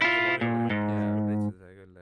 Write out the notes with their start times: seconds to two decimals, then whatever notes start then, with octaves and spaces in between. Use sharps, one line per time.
0.02 E4 F4
0.41 A#2
0.70 G#2